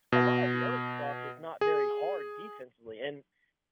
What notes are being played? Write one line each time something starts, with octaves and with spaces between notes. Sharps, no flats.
B2
G#4